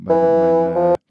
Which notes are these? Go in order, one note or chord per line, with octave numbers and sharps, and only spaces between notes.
E3
F3